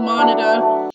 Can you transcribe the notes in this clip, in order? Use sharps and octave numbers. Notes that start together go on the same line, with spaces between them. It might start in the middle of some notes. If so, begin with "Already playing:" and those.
Already playing: B3 E4 B4 E5
F#3 A3 D4
F#3 A3 D4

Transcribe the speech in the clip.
monitor.